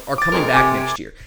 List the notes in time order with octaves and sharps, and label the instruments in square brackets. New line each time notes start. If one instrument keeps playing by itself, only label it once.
[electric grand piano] D6 A6
[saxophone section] F2 G#3 A#4
[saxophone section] C3 [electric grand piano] G#5 D6